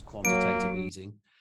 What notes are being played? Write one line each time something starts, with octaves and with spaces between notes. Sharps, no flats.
F#3 A#3 D7